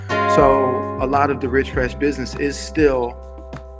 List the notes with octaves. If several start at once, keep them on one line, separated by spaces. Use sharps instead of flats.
G#3 C#4 F4 F#4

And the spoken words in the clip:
So a lot of the Rich Fresh business is still,